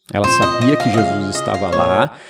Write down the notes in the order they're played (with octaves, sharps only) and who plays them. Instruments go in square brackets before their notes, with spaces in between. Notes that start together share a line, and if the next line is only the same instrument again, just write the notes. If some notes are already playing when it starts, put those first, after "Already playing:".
[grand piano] A#2 F3 C4 F4 [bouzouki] C5
[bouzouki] D#5
D#5
F5
D#5
[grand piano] C#3 G#3 C#4 F4 [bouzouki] F5
[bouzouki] D#5
F5
[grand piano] A#2 F3 A#3 [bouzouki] C#5